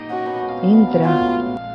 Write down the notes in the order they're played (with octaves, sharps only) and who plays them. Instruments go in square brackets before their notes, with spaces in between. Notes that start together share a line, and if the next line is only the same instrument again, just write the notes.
[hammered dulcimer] C#4 [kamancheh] F#4
[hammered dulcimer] B2
B2
B2
B2
F#3
[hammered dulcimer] B3 [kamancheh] F4
[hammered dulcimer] A2
A2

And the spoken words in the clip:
entra